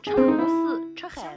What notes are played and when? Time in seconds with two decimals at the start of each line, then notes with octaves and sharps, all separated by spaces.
0.07 G#4
0.17 C4
0.28 D#4
0.38 E4